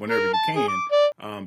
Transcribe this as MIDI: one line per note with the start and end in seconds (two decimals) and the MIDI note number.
0.10 0.32 70
0.33 0.49 81
0.56 0.64 68
0.68 0.84 86
0.92 1.05 74